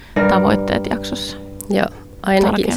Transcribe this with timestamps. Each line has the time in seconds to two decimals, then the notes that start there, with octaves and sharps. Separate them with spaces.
0.16 G2 G3 A#4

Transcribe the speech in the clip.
tavoitteet jaksossa. Joo, ainakin Tarkemmin.